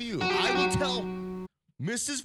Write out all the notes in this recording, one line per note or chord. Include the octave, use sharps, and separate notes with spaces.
F#3 F#4
G4
F#4
G4
F#3 F#4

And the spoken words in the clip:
you I will tell Mrs.